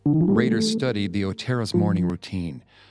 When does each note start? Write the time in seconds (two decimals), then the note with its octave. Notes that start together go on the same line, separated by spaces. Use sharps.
0.06 D3
0.14 D#3
0.21 F3
0.28 G3
0.36 A3
1.74 F3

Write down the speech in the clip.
Rader studied the Otero's morning routine.